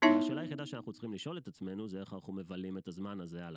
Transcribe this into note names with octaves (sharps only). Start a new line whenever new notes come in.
B3 D#4 E4 C#5 E5 A5